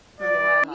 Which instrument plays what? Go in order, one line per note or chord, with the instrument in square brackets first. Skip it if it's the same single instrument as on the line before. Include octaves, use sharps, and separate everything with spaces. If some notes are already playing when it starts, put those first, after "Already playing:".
[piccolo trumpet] D5